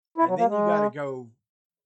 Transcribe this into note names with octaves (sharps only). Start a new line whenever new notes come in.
E4
F#3
A#3
G#3